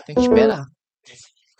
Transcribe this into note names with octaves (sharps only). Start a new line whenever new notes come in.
B3
A3